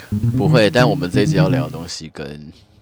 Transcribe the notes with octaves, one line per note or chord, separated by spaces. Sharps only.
G#2
A#2
C3
D#3
D3
C3
D#3
D#3
C3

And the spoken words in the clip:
不会。但我们这一集要聊的东西跟